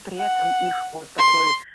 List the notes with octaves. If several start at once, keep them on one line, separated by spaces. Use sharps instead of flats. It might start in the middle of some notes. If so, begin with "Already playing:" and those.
F#5
C6